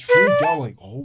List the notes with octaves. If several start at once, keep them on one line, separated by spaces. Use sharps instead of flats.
B4
D5
A5